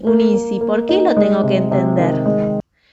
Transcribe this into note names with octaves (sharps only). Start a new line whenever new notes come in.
A#3
A#3
A#3
D#4
G#3
C3
C3
D#3
G#3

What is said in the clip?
un INSI. ¿Por qué lo tengo que entender?